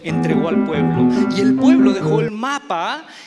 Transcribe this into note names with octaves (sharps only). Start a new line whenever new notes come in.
E2
G3
G3
E2
B2
G3
C3
C4
G3
D#3